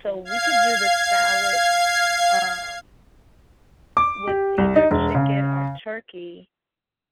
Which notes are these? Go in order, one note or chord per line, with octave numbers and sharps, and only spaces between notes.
F5 G#6 C7
D6
G4
C2
D#4
E1
C#3